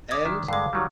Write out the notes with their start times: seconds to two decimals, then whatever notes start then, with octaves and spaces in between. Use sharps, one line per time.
0.11 D6 D#6 G#6
0.25 D#3 D4 E5
0.48 G2 D3 G#3 F5 D6
0.73 D#3 F#3 G3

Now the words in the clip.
And